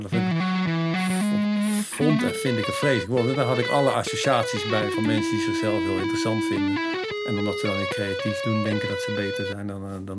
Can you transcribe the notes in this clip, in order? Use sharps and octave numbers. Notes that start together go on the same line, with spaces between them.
F#3
E3
F#3
E3
F#3
F#3
G#3
B3
A3
B3
A4
B4
C#5
B4
A4
A4
B4
A4
C#5
B4
G#4
F#4
F#4
E4
D4
E4
F#4
E4
D4
E4
F#4
A4
G#4
C#5
B4
C#5
C#5
B4